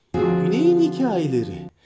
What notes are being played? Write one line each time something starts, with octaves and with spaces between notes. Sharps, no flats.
D3 F3 C4 F4 F#4 G#4